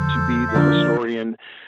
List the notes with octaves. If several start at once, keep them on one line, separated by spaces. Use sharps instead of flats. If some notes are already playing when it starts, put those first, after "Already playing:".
Already playing: F2 D3 F3 A4 C5
E5
D3 F3 A#3 D4 F4 A#4 D5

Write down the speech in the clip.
to be the historian